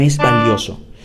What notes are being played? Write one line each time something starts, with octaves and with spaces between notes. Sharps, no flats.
D4